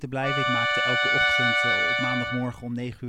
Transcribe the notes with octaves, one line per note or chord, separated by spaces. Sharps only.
D5 F#5